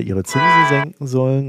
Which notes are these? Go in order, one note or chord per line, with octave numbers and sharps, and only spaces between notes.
A3 E4 G4 B4 B5